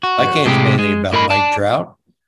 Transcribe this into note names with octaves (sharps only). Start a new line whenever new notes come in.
F#4
A2 C3 G#3 G4
G#3
A2 A#4 D#5 B5
D5 A5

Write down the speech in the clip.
I yeah. can't say anything about Mike Trout.